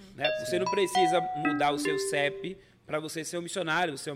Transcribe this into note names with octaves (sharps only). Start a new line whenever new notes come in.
D#5
B5
F#5
D4
G4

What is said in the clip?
Né? Você não precisa mudar o seu CEP para você ser um missionário, você é um